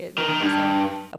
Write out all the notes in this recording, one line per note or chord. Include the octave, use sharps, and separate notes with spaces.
D#3
D#3
G2